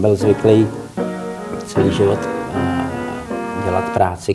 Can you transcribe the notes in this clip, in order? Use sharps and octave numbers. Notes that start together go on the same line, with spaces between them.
D2 C#3 F3 A#3 C#4 D4
F#3 A#3 D#4
G#3
E2 C#3 E3 G3 B3
A#3
F2 C#3 F3 G#3 C4
B3
G3 A#3 C4 F4 A#4 D5